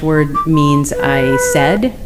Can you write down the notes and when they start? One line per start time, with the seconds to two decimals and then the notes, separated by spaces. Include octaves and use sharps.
0.16 C6
0.35 D6
0.54 C6
0.93 B4
1.31 B5